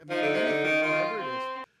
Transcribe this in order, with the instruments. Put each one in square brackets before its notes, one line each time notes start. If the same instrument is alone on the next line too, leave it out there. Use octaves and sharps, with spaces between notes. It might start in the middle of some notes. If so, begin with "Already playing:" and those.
[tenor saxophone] F3 [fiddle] D#4
[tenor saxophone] D3
C3
D3
D#3
[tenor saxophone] D#3 [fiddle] F4
[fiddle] C4